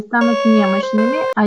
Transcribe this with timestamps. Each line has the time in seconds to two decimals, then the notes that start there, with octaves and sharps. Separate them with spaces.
0.21 C#5
0.82 C5
0.98 C5